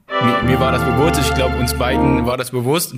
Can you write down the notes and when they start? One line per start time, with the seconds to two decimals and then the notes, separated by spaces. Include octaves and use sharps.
0.10 C4 G4 B4 D5 E5
0.43 D#2 A#2 E3 A4 F5
1.03 D2 C3
1.88 F3 A#3 D#4